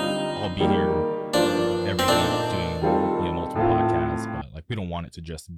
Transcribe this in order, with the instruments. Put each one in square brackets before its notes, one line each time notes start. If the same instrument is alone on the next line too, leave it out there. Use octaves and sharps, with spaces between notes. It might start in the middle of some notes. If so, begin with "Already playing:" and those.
Already playing: [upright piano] D3 G3 C4 F4 [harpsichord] D#4
[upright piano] D#3 G3 A#3
[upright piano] G2 F3 A#3 F4 C5 [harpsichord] D4
[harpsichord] C4
[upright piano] A#2 A3 D#4 A4 [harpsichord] D4
[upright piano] D#3 G3 C4 F4 A4
A2 A3 C4 F4